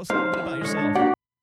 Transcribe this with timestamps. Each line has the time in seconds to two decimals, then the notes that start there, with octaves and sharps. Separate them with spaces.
0.10 C#4 D#4 F4 C5 F5
0.34 E3
0.61 D3 G#3 C#5
0.77 D4 A5
0.95 A#3 D4 F#4 G4 D5 F#5